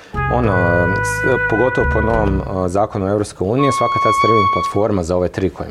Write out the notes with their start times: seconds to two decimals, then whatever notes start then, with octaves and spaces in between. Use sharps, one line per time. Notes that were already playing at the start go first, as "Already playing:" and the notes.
0.14 C2 F2 G#4
0.44 G#1 D#3 B4
1.80 D2 C3
2.10 C2 D#3
3.59 C#6